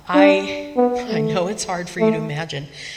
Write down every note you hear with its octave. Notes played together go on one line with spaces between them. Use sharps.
D4
B3
A3
A3